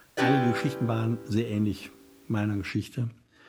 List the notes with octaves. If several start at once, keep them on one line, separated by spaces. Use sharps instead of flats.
C4 C#4 E4 G4 B4 D5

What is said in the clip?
einige Geschichten waren sehr ähnlich meiner Geschichte.